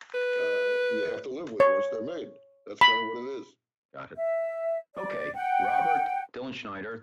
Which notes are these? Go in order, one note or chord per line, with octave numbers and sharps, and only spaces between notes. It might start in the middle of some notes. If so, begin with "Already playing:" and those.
B4
C#5
B5
E5
D5
F#5 G5